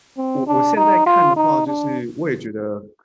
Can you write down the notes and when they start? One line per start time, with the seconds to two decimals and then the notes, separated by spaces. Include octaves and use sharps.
0.18 C4
0.47 D4
0.77 D#4
1.07 F4
1.36 D#4
1.67 D4